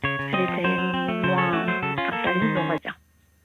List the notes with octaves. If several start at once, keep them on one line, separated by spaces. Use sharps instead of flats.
C#3 C#5
C#3
C4 D#5
F3
F#3 C5
F#3
C4
A3
C#3 C5
C#4 A4
A3 F#4
F#3 C5
C#3 A4
C#4 F4
A#3 A4
F3 C5
D#3
C#4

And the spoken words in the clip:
Elle était moins. Enfin, ça on va dire.